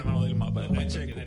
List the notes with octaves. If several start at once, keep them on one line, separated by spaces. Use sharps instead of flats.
A1 G#2 E3
D#2 C#3 F#3